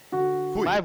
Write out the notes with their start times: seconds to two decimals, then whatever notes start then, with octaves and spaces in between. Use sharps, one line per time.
0.12 D3 F#4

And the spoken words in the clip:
Fui. Mas